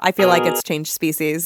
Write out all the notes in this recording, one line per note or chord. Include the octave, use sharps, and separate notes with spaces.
B2 G#4 A#4